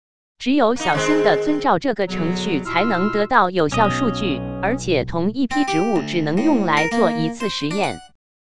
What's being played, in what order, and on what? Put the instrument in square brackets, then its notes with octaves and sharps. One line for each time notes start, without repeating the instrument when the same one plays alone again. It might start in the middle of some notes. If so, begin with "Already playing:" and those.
[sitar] A#3 D#4
D#3 G#3 C4
[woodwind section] E2 B2 D3 F#3
B2 E4 F4 C6 E6 F6
[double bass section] B1 [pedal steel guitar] C#4 D#5
[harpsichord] C4
G4
D2
A2
A#4
A#3
C5
D4
F#5